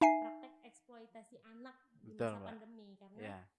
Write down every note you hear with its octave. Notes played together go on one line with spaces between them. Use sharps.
D#4 E5 G#5 C7